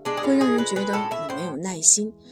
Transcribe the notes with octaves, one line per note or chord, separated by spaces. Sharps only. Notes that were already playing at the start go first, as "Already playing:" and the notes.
G#3 D4
G#4
A2 F4
G#3 G#4
G#3 B4
G#3 B4
A2 A4
A2 E5
A2 C5